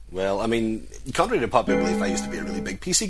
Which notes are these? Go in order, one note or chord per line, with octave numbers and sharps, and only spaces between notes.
G#3 C#4 A4 B4 G5 C7